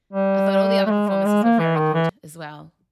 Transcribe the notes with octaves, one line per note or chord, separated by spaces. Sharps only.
G3
A3
G#3
G3
G#3
A#3
E3
D#3
E3